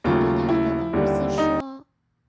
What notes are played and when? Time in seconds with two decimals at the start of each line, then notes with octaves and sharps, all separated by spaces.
0.04 D#2 C#3 F#3 A3 F4
0.49 E4
0.93 D#2 D3 G3
1.38 D#4